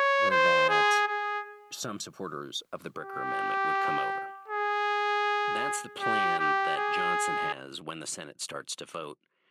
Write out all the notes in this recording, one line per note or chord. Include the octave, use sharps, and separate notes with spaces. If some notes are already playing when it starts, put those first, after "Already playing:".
Already playing: C#5
C5
G#4
G#4
G4
G#4
G4
G4
G#4